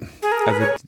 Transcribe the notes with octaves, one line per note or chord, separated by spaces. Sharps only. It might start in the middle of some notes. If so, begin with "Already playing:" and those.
G#4
A#4
G#4
B4
C#5